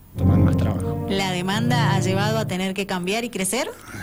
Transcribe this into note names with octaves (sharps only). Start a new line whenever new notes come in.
F#1 F2 A2 C3 D#3 C4
D3 A#3
G2 A#2 D3 F3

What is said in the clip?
tomar más trabajo. ¿La demanda ha llevado a tener que cambiar y crecer?